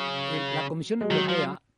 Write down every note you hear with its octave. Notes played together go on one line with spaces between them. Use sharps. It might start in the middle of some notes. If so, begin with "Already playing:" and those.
Already playing: C#3 F#3
G#3
D#3 F#3
F3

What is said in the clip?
la Comisión Europea